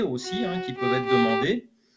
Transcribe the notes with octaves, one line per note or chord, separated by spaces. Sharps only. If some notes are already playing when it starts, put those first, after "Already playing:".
F#4
G4
G4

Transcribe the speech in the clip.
aussi hein, qui peuvent être demandées.